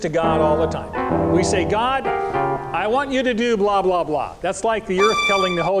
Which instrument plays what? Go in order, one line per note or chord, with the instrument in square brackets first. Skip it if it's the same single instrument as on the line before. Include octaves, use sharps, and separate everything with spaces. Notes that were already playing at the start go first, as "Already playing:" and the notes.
[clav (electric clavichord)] E2 G#3 A#3
C4 F#4 B4 A5
E2 G2
G4 G#4 A#4 F5 F#5
C#3 F4 G4
[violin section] D6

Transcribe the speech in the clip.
to God all the time. We say, God, I want you to do blah, blah, blah. That's like the earth telling the whole